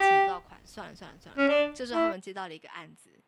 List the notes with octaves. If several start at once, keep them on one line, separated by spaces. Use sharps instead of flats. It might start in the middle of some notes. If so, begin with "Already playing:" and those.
Already playing: G4
C#4
D4
E4